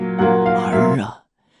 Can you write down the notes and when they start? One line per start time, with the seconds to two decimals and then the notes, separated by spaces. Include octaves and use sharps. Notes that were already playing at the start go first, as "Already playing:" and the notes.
Already playing: A#2 F#3 A#3
0.18 A#2 F#3 A#3 F#5
0.46 F5
0.72 A#2 F#3 A#3 E5